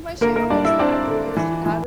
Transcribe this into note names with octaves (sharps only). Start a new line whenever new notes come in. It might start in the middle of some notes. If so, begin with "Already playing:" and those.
D3 A#3 A#4
A#3 A#4
G3 D4 D5
E4 E5
C4 D4 D5
D3
E3
E3